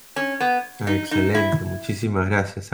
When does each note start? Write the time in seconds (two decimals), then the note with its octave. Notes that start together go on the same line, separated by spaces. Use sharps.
0.16 C#4
0.40 B3
0.87 D#4
1.11 D#4
1.35 E4